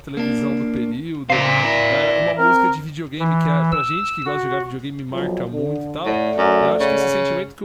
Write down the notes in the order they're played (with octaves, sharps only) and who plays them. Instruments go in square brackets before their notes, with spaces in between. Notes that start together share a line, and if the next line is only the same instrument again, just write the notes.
[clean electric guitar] A#3 D4
[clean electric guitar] C#3 C5 [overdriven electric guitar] D5 F5
[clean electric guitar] E4
[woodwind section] C4 A#4
[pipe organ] E3
E6
F#4
[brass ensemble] B1 F#2 F3
D3
[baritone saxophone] A2 [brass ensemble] A3 D5 F#5
[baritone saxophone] F#2
C#3